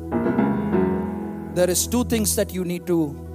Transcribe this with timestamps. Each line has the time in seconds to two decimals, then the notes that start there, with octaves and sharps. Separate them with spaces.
0.12 A#1 A#2
0.25 C2 C3
0.38 C#2 C#3
0.73 F#2 F#3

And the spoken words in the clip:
there is two things that you need to